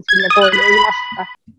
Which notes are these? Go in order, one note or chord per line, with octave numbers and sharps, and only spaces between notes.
G#6
A6
D#6
F#6
B5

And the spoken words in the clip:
sinna kooli ei lasta